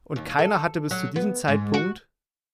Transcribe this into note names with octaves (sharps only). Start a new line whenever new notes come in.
D#2
A4
F#3
B3
G#2
F#4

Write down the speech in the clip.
Und keiner hatte bis zu diesem Zeitpunkt